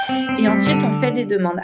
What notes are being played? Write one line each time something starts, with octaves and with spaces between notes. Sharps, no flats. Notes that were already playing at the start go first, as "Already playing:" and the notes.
Already playing: G5
C4
C4
G3
D3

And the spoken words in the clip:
et ensuite on fait des demandes.